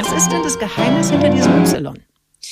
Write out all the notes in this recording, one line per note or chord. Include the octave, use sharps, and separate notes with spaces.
F2 G4 C6
A#4
C#3 E3 G3 E4 E5
G2 D4 F4
F3 F#3 G#3 C#4 D#4 E4